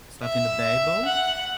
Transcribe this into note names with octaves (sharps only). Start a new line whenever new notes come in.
E5
F#5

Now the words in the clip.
Staat in de Bijbel.